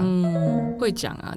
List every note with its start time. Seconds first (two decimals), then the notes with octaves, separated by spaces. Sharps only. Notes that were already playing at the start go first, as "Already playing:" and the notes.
0.24 E5
0.35 C#5
0.47 A#3
0.58 A#3